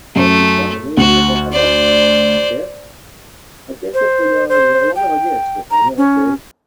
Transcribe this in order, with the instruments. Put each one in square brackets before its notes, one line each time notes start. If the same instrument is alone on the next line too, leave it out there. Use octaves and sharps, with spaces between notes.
[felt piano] F#2 [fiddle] A3
[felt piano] D2 [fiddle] F#4
[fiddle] C5 D5
[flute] C5
C5
G5
A#5
C#4